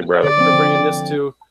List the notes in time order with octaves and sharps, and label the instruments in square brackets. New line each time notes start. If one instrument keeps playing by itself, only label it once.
[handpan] D3 [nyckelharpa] D5
[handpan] F3 C4
D3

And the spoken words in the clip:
the brother. fact that you're bringing this to